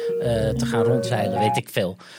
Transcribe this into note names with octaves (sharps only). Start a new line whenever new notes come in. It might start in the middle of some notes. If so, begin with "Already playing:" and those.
Already playing: A#4
F#3
C#2
C3
A#3
A#2 A#4
A#2 C#5
F#3
A#2 C#5 F5
F#3 F5 G#5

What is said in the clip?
uh, te gaan rondzeilen, weet ik veel.